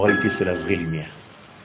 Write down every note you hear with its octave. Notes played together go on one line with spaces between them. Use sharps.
C3 F4 G4 E6 G#6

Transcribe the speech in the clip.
réalité, c'est la vraie lumière.